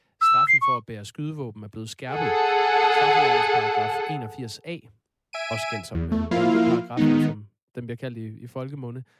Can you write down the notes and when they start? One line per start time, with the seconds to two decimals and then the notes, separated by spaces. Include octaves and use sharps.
0.21 E6
0.48 C7
0.61 C#6
2.13 G#4 A4 F#5
5.33 E5 G#5 D7 D#7
5.94 E2
6.11 E2 A3
6.31 F3 A#3 E4 F4 F5
6.97 D#3 G#3 B3 D#4